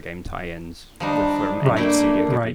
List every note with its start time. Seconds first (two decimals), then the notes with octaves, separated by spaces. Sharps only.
1.00 F3 G3 D4 D#4
1.77 A3 A#3 D4 E4 G5